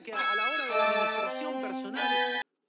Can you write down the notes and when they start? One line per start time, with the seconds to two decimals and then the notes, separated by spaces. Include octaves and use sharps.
0.16 E6 G#6 C#7
0.71 A3 D#5 A5 D6 E6
1.25 C4
1.96 B3 G#5 G6 A6 B6